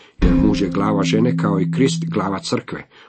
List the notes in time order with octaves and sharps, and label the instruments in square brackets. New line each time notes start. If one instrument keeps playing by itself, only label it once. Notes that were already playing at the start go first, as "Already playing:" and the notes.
[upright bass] E3 C4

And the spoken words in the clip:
jer muž je glava žene kao i Krist glava crkve,